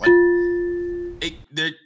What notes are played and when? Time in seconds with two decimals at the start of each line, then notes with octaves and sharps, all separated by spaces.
0.04 F4 A6